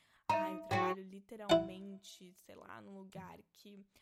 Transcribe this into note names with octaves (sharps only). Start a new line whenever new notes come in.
D#4 E5 A#5
F#3 E4 F#4 G#4 G5
E4 F#5